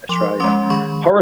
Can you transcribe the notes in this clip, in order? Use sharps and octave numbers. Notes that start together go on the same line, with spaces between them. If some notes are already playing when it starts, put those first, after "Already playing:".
F3 C6 D6
G#3 C#4 C6 D6
D#3 B5 C#6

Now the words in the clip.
australia horror